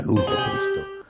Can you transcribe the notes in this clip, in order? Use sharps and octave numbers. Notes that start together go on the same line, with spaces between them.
C5
G#4
G4